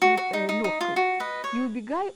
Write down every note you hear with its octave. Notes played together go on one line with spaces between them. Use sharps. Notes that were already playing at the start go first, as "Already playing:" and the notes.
F#4
F#4
D#4
D#4
D#4
F4
F#4
B4 D#5
C#5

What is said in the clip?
э, легкой и убегай